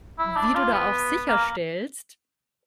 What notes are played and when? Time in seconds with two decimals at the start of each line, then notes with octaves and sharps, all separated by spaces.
0.18 E4
0.36 D4
0.55 F4
0.73 B3
1.28 A#3